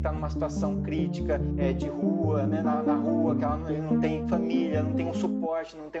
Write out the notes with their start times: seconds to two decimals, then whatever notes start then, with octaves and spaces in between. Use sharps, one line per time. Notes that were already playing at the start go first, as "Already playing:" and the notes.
Already playing: D2
0.15 D#2
0.36 D3
0.56 G3
0.78 D3
0.99 F3
1.20 D2
1.40 D3
1.61 F3
1.82 D4
2.02 G3
2.23 G#2
2.45 G#2
2.65 A#3
2.86 D4
3.08 D4
3.27 C3
3.48 D#2
3.69 D#3
3.91 A#3
4.11 A#3
4.33 G3
4.53 C4
4.74 G2
4.94 C4
5.15 G#3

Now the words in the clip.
está numa situação crítica é, de rua, né? Na, na rua, que ela, ele não tem família, não tem um suporte, não tem